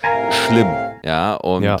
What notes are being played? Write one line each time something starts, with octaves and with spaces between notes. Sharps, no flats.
A2 C3 A#4 F5 G#5 A#5